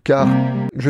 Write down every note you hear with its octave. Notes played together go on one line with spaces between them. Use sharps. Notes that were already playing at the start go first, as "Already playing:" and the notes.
C3 G3 A#3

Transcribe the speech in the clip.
car je